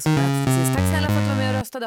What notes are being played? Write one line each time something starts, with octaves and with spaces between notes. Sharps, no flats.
D#3
C#3
C3
F#2
G#2